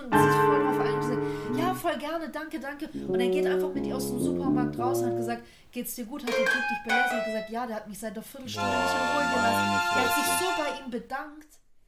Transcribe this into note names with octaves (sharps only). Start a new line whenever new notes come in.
G#2 D3 A5 C6 G6
C#2
F#3
C#2
F2
D2
A#2
A#4 C5
G#5 G6
B4 F#5 G5
E5
F4 A5 F6